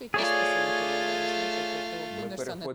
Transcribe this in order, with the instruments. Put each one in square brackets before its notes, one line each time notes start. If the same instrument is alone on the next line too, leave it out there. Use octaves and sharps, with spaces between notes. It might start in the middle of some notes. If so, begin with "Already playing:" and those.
[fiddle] A3 F4 [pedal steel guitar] G#4 C#5 D5